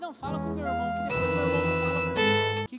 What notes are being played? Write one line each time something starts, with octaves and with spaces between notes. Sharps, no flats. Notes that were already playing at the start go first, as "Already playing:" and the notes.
E2 G#3 C#4
F5
F2 D#3 E3 B4 E6
G#2 G#3 A4